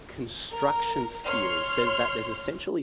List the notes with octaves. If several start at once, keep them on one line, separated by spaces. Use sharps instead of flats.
A#4
C#5 C6 F6